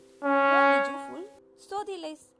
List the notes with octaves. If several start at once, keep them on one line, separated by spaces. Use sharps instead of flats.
C#4